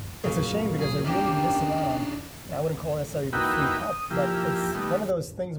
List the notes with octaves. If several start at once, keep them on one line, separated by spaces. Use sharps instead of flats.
F#2 A#2 C#3 F5
G#4
C#3 A#3 D4 D#4 G4
A#3 D#4 E4 F#4 B4 G5
D#6
F3 A#3 E4 G4
D#3 G3 A3 B3